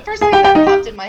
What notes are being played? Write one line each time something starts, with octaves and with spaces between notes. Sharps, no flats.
G#4 G#5
G4 G5
G4 G5
D#4 D#5
G4